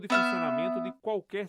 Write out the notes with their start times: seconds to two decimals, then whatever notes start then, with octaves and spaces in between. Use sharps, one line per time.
0.10 B3 E5 F6